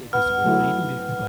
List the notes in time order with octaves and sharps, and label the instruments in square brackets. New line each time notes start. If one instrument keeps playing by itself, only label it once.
[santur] B3 [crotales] F6
[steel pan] F#3 A3 E4